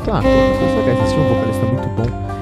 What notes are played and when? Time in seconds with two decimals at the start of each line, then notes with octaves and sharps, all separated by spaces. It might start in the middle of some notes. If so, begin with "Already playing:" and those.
0.21 C4
0.58 C4